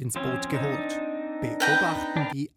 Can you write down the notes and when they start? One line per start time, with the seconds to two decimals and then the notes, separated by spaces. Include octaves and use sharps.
0.16 F3 C4 C#4
0.54 C4 D4 D#4
1.60 B4 G5 A#5
2.17 D4 A#4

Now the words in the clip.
ins Boot geholt. Beobachten die